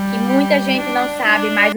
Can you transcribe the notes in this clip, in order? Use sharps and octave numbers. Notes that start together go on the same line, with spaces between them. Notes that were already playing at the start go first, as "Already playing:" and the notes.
Already playing: G3
D4
D4